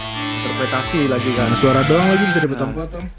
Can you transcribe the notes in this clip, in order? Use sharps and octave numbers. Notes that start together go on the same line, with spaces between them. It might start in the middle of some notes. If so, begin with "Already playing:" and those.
Already playing: A2
D4
D4
G4
A4
C#5
D5
A2 D5
G2
E5
A2
F5
E3
F3 G5